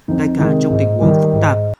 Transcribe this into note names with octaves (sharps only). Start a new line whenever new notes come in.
F2 D#4
C3 D#3 G#3
G#2
D#3 G3
G#2